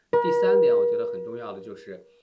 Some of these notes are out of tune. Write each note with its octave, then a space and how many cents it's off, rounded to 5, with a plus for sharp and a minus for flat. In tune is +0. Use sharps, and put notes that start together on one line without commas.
A#4 +45